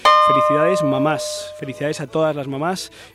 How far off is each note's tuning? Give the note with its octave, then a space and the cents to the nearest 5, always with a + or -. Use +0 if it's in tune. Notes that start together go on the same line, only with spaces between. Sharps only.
D#5 -45 C6 +0